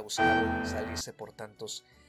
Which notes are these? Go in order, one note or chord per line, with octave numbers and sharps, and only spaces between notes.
F1 E2 E3 A3 G5